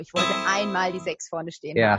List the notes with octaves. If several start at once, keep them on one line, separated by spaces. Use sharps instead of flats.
C4 E4 A4 D#6